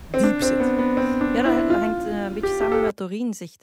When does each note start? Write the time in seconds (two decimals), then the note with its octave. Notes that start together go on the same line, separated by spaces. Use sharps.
0.14 C4
0.23 D4
0.42 C4
0.60 B3
0.79 B3
0.97 C4
1.21 D4
1.45 E4
1.70 F4
2.43 G4
2.61 G4
2.72 A4